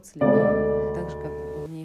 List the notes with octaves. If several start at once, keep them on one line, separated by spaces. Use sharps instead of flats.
D2 D3 G#3 D5